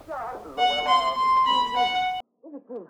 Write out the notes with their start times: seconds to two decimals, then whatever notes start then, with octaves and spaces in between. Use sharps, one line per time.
0.58 F#5
0.87 C6
1.17 C6
1.46 B5
1.76 F#5